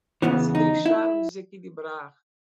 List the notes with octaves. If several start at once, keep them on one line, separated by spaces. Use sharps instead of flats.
E2 C#3 E3 B3
D#4
E4